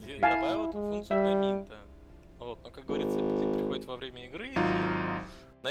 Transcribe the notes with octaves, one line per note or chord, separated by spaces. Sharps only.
E4 F5 G#5 A5
G#3
G3 E5
G#1
G#1 F#3 D#4 F4